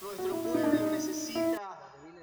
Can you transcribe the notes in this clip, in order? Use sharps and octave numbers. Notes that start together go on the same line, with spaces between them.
F#4
E4
E4
D#4
D4
D#4
E4